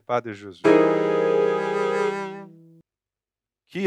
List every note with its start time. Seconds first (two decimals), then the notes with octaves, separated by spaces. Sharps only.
0.65 E3 G3 D#4 G#4 A#4 C5